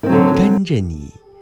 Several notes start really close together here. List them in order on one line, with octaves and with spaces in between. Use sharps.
D#3 C4 F#3 D3